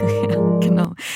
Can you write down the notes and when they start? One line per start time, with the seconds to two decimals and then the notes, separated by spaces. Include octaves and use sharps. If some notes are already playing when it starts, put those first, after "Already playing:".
Already playing: G#2 A#4 D5
0.33 F3 G#3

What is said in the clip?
ja. Genau.